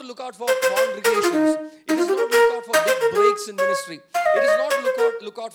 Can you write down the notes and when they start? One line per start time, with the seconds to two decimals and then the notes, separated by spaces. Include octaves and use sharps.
0.48 C5
0.62 C5
0.76 C5
1.05 A#4
1.14 G#4
1.23 F4
1.33 D#4
1.89 D#4
1.98 F4
2.08 G4
2.18 A#4
2.32 A#4
2.73 D#5
2.87 C5
3.01 A#4
3.15 G#4
3.58 C#5
4.15 F5
4.26 D#5
4.37 C#5
4.48 D#5
4.70 C#5
4.85 C5
4.98 A#4